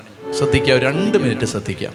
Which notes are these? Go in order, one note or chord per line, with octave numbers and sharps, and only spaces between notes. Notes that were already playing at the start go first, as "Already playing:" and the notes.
D3 F#3 C#4 A4
E3 B3 D4 G4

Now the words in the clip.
ശ്രദ്ധിക്കുക രണ്ട് മിനിറ്റ് ശ്രദ്ധിക്കുക.